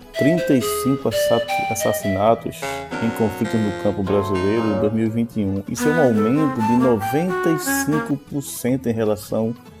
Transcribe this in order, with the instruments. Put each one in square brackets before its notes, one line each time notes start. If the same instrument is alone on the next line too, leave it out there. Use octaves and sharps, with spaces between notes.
[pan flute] E5
C5
G#4
D5
G5
D#5
E5
[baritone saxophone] C#3
[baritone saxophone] F#3 [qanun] C4 D4 A#4
[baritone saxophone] F3
[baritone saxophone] D2 [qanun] F#3 A3 [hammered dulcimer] C5 F#5
[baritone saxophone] D#4
[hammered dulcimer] A#2 C#3 A#3
[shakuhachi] B3
A4
C4
A5
A#3
G5
F#4
C#4
A#3